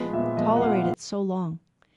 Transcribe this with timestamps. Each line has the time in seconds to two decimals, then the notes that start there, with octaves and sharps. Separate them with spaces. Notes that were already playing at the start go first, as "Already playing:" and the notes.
Already playing: F3 G#3 B3
0.13 A#2 E5
0.37 F3 G#3 B3 D#5
0.56 F#5
0.61 A#2 F5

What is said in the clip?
tolerate it so long.